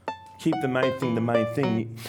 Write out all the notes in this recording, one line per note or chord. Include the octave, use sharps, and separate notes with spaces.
A5
F#5
C5
E3
D5
F#3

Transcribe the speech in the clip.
Keep the main thing the main thing.